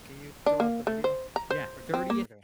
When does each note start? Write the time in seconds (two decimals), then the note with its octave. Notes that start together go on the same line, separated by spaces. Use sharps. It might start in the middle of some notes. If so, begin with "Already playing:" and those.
0.46 D4
0.60 A#3
0.87 A3
1.04 C5
1.36 A#5
1.50 C5
1.94 C4
2.10 A#3